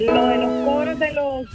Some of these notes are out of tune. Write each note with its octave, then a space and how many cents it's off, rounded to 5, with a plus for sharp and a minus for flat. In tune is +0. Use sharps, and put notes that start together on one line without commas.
B3 +25 E4 -20 G#4 +45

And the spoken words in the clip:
lo de los cobros de los